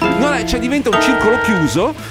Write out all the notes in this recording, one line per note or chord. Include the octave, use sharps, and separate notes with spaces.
F3 E4 G#4 F5 B5
D#4 A4 A#4 E5 G5 D#6 F7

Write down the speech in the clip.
No, eh, cioè diventa un circolo chiuso